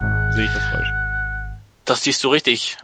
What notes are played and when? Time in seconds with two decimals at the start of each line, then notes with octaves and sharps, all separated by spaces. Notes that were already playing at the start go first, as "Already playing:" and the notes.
0.01 G#1 F#5